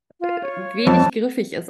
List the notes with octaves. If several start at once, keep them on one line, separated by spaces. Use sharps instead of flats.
F4
C#5
F2 A5